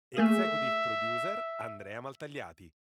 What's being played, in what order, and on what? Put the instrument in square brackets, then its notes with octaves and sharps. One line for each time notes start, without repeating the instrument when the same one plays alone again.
[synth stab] A3 A#3 G#4 [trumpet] E5